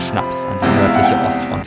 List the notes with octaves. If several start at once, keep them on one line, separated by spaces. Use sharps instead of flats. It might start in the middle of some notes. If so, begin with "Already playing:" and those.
Already playing: F2 C3 F3
B5
E2 C3 E3 G#3
E5
F5
F#5
G5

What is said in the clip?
Schnaps an die nördliche Ostfront